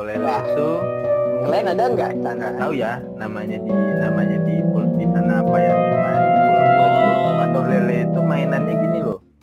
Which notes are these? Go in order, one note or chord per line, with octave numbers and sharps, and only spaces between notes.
B3 D#5
B2
D5
B3
D#5
B2
B2 D5
B3
F#3
F#3
B2
B3
B3
G#3
F#3
F#3
F#3
A3
G3 C#5
E3
G3
E3
F3
A#3
F3
A#3
B2 C5
B2 D#5
B2 E5
B2 F5
B3 F5
C3 E5
F5
C3
E5
G#3
E3 D#5
A#3
G3
E3
E3 E5
A3
D#5
A3
E5
A3